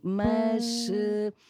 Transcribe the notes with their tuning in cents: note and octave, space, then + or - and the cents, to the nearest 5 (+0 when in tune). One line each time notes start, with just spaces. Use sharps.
A#3 +10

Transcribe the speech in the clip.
Mas eh,